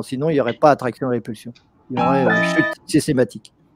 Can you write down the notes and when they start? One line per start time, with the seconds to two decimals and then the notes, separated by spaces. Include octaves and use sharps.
1.97 F3 C#4 G5 G#5 A#5 E6
2.30 E4 D#5 A6